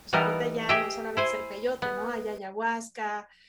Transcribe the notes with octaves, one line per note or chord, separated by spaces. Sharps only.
E3 G3 B3 D#4 A4 A#4
G4 G#4 D#5 E5 G5
E4 C5 G#5
B3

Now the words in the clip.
pues ahorita ya no solamente es el peyote, ¿no? Hay ayahuasca,